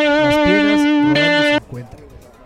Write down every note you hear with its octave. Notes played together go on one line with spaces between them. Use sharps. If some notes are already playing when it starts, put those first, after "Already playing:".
Already playing: D4
D4